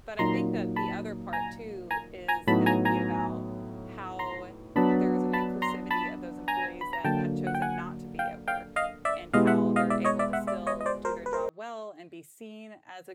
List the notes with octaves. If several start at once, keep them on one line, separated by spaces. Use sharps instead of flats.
A#2 F#3 A#3 D#4 A#5 C6
A5 B5
G#5 A#5
G#5 A#5
G#5 A#5
A2 F#3 B3 D#4 A5 B5
G#5 A#5
G#5 A#5
A#5 C6
F#3 B3 D4 A5 B5
A5 B5
A#5 C6
A5 B5
G#5 A#5
B5
A#5
D3 F#3 A#3 G5 A5
F#5
G5
F#5 G#5
F5 G5
F5 G5
D#5 F5
D5 E5
B2 G#3 B3 E4 G4 D#5 F5
E5 F#5
D#5 F5
D5 E5
C#5 D#5
D5 E5
E5 F#5
D5 E5
C#5 D#5
D#5
C5 D5
A#4 C5
B4
A#4 C5